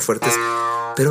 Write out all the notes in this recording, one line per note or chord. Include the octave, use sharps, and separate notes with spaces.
A#2